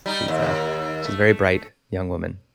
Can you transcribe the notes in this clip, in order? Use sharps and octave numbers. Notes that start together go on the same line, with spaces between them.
G3 D#4
D#2
A3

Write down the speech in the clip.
She's uh she's a very bright young woman.